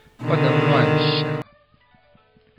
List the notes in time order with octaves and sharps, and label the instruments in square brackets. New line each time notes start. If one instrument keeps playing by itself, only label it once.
[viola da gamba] B2 D3 D#3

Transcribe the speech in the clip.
不能乱想，